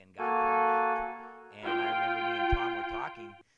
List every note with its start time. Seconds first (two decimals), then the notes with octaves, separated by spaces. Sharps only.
0.19 A#3 F#4 A4 G#5
1.63 F4 G5